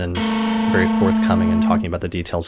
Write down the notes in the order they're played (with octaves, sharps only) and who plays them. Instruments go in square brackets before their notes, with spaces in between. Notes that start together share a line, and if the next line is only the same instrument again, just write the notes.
[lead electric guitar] A3 A#4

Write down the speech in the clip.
and very forthcoming and talking about the details